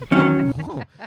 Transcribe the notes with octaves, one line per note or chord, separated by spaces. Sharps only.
E2 D#3 F#3 C#4